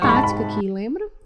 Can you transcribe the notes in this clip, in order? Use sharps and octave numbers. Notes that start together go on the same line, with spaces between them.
G#2 C#6
B5
A5
B5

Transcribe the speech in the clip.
hepática aqui, lembra?